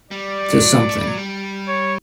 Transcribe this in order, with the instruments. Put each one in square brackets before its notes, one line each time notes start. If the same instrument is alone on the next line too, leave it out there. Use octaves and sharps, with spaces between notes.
[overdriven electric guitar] G3 [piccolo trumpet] D5
[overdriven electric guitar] F#3
A3
G3
F#3
G3
[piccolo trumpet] C#5